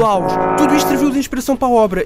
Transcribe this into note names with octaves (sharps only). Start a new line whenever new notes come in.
A1 F#3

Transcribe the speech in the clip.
Laos. Tudo isto serviu de inspiração para a obra.